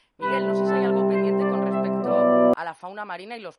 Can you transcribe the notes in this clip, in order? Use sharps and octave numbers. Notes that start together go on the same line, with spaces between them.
C2 C3 G3 C4 B4
A4
C5
D5
E5
B2 F#3 B3 E4 D5